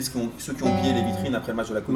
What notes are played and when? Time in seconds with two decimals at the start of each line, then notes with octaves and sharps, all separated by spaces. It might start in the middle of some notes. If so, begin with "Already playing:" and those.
0.64 G2 F#3 G3 C4 F#4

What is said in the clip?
ceux qui, ont, ceux qui ont pillé les vitrines après le match de la Côte